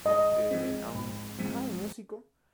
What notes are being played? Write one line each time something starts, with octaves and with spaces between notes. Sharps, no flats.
G#2 D#5
F3 G#3 C4
G#2
F3 G#3 C4